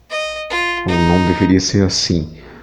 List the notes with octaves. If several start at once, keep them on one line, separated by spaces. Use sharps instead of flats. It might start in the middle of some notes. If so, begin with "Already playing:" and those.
D#5
F4
D#4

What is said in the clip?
ou não deveria ser assim.